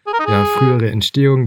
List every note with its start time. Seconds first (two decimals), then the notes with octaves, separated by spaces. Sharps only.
0.07 G#4
0.13 A#4
0.20 D#4
0.26 G#4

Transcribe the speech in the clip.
ja, frühere Entstehung